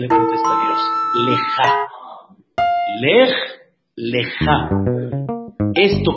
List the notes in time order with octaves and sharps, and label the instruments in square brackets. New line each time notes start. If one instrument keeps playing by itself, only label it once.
[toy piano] E4 A#4 [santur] A4
[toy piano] C6 [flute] E6
[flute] G#4 [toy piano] F5 B5
[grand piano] F5
[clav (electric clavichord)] D#2
G2
B2
C#3
A#3
G#2
G5
G1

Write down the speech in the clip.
le contesta Dios? Leja. Lej, leja. Esto